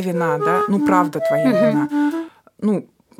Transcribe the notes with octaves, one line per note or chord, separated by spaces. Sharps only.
B4
G#4
D4
E5
D#5
D4
D4
E4